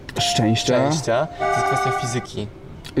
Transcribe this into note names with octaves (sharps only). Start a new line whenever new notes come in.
F5
G4 D#5 F5 F#5 G#5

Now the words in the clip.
Szczęścia. szczęścia, to jest kwestia fizyki.